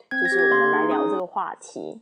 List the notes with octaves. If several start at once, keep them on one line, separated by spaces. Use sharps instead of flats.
C4 G#6
A#6
G4
G#6
A#3 C6
D#4 G#4
C#4 D#6